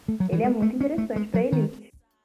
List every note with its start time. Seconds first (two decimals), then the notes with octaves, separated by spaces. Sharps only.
0.08 A3
0.20 F#3
0.32 E3
0.44 G#3
0.62 A3
0.81 C#4
0.98 A3
1.16 G#3
1.34 F#3
1.52 D#3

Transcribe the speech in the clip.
ele é muito interessante para a elite